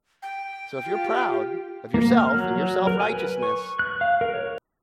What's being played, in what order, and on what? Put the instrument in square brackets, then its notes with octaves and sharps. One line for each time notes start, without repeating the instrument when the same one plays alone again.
[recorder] G5
[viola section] F4 G4
[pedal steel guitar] A#3
F6
F#3
F#3
A#4
G#5
B4
C#6
F#6
F5
A#4
C#5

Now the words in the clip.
So if you're proud of yourself and your self righteousness,